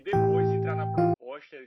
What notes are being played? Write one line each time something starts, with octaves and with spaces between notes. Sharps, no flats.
A2 E3 G4 G5
E3 F4 F5